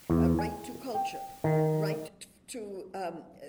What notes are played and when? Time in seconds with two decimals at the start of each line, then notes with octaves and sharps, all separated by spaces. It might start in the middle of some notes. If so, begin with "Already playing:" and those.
0.10 E2
0.39 G#5
0.94 G5
1.44 D#3